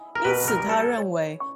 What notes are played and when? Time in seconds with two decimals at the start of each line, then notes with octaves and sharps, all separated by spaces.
0.15 A#4
0.25 B2 B4
0.48 A#4
0.59 G3
0.69 A4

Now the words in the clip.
因此他认为